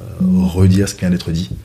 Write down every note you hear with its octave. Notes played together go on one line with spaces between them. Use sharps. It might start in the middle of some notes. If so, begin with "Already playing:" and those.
F#3
G2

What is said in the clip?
redire ce qui vient d'être dit,